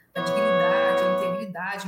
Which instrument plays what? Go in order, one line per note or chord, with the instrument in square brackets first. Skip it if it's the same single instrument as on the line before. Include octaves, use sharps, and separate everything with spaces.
[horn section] A2 E3 B3 C#5